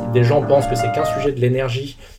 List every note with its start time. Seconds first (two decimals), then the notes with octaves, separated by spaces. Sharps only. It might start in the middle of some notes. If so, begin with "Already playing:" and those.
Already playing: A#2 G3 A#3 D4
0.42 A2 G3 D4
0.62 F5
0.79 F5
0.99 D#5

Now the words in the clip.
Des gens pensent que c'est qu'un sujet de l'énergie.